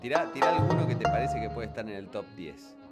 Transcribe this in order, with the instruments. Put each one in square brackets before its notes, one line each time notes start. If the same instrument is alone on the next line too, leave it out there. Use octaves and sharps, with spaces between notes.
[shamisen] E4
F3 C4 A4
[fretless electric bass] G#2 C#3
[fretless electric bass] A#2 C#3 E3 [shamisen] D#4
[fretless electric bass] D2 [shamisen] F5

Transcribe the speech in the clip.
Tira, tira alguno que te parece que puede estar en el top 10.